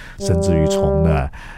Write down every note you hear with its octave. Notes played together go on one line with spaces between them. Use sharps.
G3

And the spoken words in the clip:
甚至于从呢